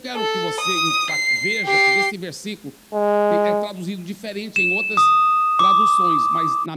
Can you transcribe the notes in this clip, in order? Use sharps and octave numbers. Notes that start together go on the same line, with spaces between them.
A4
D#6
C7
G4 C7
G#3
E7
D#6
D6